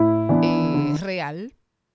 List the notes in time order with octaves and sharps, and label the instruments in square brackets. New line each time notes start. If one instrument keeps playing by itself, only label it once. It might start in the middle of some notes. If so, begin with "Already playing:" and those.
Already playing: [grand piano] A2 [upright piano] E4
[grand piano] E3 B3 D4
D3